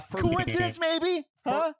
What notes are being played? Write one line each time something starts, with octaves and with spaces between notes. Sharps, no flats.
A#2
B2
A#2
A2
A2